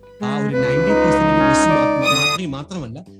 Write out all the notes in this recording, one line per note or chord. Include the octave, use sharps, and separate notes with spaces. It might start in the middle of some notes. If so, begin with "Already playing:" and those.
G#3
C#2 B4
D#4
C#4
D5
D3 D#6